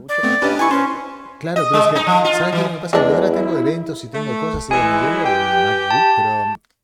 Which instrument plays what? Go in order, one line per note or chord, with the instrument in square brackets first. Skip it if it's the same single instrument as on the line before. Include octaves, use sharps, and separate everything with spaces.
[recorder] D5
[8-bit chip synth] A3 B3 C4
[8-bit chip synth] C#4 D4 G4 [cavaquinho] B4 D#5
[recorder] E4 [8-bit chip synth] B4 [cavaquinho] G#5 C#6
[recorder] C#4 [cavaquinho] C5
[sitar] D#5
G#3
D#4
F3
F4
E3
[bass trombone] E2 [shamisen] G#3 D4
[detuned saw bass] E4
[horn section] A3
[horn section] E3 G#3 E4 [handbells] B4 G#5
[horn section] G4 G5
[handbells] A5